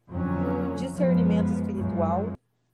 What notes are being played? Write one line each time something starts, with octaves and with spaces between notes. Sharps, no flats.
F2 D3 F#3 C#4
F#2 F3 G#3 B3
F#2 F3 G#3